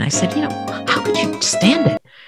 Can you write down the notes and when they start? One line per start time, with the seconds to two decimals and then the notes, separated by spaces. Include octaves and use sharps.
0.13 G#2 E3 A#3 C#4 E5
0.31 G5
0.50 G5
0.68 D#5
0.87 B4
0.96 A#4
1.05 G#4
1.14 E4
1.24 D#4
1.33 E4
1.43 D#5
1.53 E5
1.62 D#2 D#3 G#3 C#4